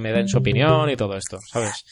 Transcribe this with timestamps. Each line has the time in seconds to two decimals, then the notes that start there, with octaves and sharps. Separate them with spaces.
0.15 G3
0.34 C3
0.52 C3
0.69 C3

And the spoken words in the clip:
me den su opinión y todo esto, ¿sabes?